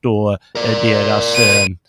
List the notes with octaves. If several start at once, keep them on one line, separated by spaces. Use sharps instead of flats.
A#4 D5
D#7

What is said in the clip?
då eh, deras eh,